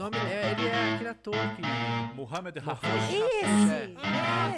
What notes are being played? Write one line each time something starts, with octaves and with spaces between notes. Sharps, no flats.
A#2
A2
A2
A2
A2
A#2
A2
G#2
G2
B2
A#2